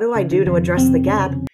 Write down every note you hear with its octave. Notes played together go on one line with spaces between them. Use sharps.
C#3
D#3
F2 F3
C3 C4
C#3 C#4